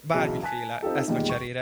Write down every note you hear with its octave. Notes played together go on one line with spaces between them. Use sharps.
B1 C#3 E3 F#3
G#5 A5 F#6 B6
C4 D#4 F4 G4 A4
E2 A#2 D#3 G3 G#3
C#6